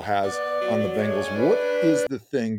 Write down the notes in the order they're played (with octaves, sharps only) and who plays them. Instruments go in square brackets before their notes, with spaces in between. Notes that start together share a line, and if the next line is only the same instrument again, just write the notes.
[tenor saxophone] B3 [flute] D5
[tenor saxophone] F#3
F#3
[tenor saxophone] G#3 [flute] C#5
[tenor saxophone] A3
C#4
[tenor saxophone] D4 [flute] B4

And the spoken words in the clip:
has on the Bengals. What is the thing?